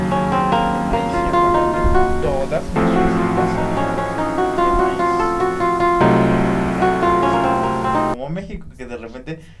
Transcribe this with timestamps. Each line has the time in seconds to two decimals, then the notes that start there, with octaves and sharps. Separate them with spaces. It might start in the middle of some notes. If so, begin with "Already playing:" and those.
Already playing: D#2 C#3 F#3
0.11 C#4
0.32 C4
0.52 A#3
0.93 A#3
1.13 F4
1.33 F4
1.54 D#4
1.74 F4
1.94 F#4
2.75 A1 A2 F3 C4 A4
2.96 F#4
3.16 F4
3.37 F#4
3.57 D#4
3.77 C#4
3.98 C#4
4.18 D#4
4.38 F#4
4.58 F4
4.79 F#4
4.99 F4
5.20 A4
5.40 F#4
5.60 F4
5.80 F4
6.00 C2 C3 F#3 A3 D#4
6.82 F#4
7.02 F4
7.23 C#4
7.33 A#3
7.44 C4
7.63 A#3
7.84 C4
7.95 D#4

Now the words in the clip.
pon que maíz y aguacate, todas mis recetas serían de maíz y de aguacate y cebolla. Como México, que de repente